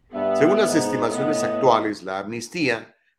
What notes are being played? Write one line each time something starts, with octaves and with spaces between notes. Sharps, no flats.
G2 B3 E5
G#2 D#4
A2 B3 D#5